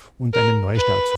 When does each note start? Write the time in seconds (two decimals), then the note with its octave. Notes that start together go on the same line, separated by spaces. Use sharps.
0.34 A#4
0.76 B4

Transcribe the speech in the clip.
und einen Neustart zu